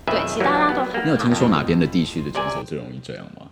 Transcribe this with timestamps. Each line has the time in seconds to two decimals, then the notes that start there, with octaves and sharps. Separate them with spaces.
0.07 B1 F2 D#3 G#4 B4 E5
0.40 E3 F#3 G3 A#3 E4
0.69 B3
0.94 A#3
1.32 F2 A2
2.35 C3 D5 G#5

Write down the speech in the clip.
对，其实大家都很。你有听说哪边的地区的诊所最容易这样吗？